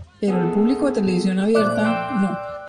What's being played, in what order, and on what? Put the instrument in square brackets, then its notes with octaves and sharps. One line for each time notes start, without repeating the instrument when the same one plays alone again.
[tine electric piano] B3 G#4 A4
[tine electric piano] A#2 F3 A3 [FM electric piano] D5 D6 F#6
[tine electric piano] G5 C6 E6